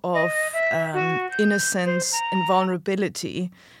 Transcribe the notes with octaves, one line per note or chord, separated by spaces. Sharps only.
D#5
E5
F#4
G6
C5
A#5